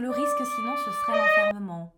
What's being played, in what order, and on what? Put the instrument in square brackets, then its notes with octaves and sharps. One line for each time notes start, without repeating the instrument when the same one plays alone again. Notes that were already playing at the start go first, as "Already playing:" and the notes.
[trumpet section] D5
D#5